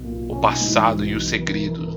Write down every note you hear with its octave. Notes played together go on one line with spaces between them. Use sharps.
A#2
C#4
D#4
G#2 E3